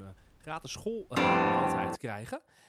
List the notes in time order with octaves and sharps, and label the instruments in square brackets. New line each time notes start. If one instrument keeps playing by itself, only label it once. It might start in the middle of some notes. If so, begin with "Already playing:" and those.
[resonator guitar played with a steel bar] F2 A2 G3 B3 C4 D4